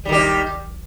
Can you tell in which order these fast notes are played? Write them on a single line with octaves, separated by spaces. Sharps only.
G3 D#3 G4